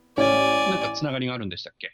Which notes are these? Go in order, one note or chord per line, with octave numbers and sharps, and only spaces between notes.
A1 C#4 D5 G#5